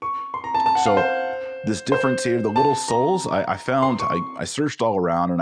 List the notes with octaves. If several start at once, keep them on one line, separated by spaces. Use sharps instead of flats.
C#6
C6
A#5
A5
A5
F#5
F5
C5
C5
A5
A#5
C6
C#6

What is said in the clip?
So this difference here, the little souls, I, I found, I, I, searched all around and